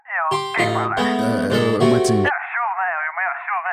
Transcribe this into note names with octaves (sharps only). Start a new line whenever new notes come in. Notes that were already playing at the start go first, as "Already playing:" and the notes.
G4 C6 D6
A1 D#4 F4
G#3 A3 B3
G#2 G#3 A4
C3 A3 F#4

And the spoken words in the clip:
eu. Quem é que fala? Ah, é, o- é o Matinho. É o Chuva, é o maior Chuva.